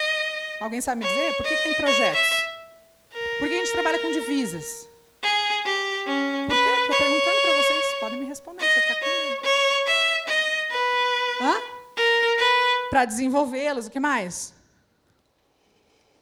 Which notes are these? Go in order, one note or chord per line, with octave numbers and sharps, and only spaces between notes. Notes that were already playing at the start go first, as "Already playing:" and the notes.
Already playing: D#5
C#5
D#5
C#5
E5
A#4
G#4
G4
C#4
B4
C#5
D#5
C#5
C#5
E5
D#5
B4
A#4
B4